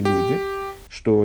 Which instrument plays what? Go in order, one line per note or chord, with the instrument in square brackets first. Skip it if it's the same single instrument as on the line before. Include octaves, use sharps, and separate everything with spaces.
[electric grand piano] G4